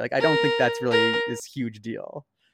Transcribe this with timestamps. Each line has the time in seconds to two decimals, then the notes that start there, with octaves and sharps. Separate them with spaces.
0.20 A#4
0.91 A#4